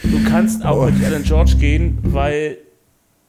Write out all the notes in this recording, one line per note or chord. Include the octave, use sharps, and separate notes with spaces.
A3
C#3
F2 G3
C2 G#2
C#2 F4